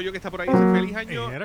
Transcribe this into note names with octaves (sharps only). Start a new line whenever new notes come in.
C4
F#3 A#3